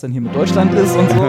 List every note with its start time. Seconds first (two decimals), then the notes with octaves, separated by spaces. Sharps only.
0.19 G2 F3 C4
0.56 B2 B3 F4